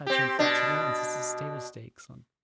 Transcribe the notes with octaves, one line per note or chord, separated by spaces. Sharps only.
C4 G4
B2 D4